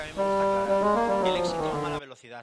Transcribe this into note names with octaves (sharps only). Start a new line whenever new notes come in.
G3
G3
G#3
A#3
G3
F#3
F3
E3
D#3
D3